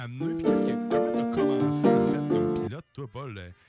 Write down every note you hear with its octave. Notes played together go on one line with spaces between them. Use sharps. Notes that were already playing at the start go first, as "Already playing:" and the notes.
E3
G3 A#3 D4 A4
A#3
F4 A4 D5
A#3
D4 G4
D3
G3 A#3 F4 A#4
D3
F3 A3